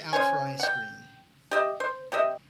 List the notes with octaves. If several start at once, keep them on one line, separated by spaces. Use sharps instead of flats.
C#4 C5 C#5 G#5
F#5 G5
G4 D#5 E5
C5
C3 G4 D#5 E5